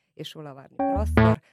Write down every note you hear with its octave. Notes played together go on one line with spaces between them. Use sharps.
C#4 C#5 G5
D#2
A2